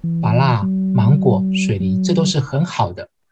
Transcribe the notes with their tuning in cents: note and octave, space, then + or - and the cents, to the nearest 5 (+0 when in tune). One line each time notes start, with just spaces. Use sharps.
E3 +20
F#3 +45
F#3 +20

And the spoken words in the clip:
芭辣、芒果、水梨，这都是很好的。